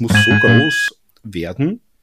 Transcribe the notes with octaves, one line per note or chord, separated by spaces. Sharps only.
F#2
G#2 G#6 D#7 F#7
G#2
A#2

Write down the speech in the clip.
muss so groß werden,